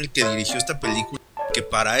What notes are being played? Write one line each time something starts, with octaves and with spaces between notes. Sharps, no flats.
A4 C#5 E5 C6 E6 F#6
C4 D5 F5 A6 D7
E4 F4 G4 D#5 A5 A#6
A5
C#5 D5 A5
A4 B4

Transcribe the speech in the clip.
el que dirigió esta película que para